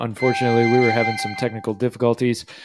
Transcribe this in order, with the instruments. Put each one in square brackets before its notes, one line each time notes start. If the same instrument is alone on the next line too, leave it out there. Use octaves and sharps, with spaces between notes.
[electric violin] G5 C7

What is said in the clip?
unfortunately, we were having some technical difficulties.